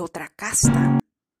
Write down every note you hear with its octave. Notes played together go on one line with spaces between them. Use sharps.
C#3 A#3 C#4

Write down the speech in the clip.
otra casta,